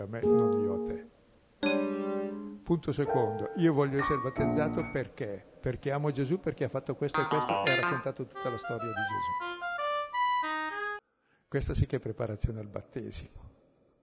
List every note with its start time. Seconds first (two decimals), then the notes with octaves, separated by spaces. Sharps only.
0.23 A#3 G#4
1.63 G3 G#3 D4 C5 C#5 D#7
3.05 A4 A#4 E5 F5 G5
3.99 C#6 D6 A#6
4.36 A#1 D3 E5 C#7
4.79 C#7
7.14 D#3
7.31 B2
7.49 G2
7.67 F4
7.83 F3
8.35 G4
8.64 F5
8.79 E5
8.96 G5
9.09 B5
9.40 F4
9.61 F5
9.78 D5
10.13 B5
10.43 D#4
10.71 G#4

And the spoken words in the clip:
a me, non io a te. Punto secondo, io voglio essere battezzato perché? Perché amo Gesù, perché ha fatto questo e questo e ha raccontato tutta la storia di Gesù. Questa sì che è preparazione al battesimo